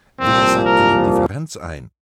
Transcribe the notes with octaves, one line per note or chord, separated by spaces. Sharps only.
C2 A#2 F3 C4
A#4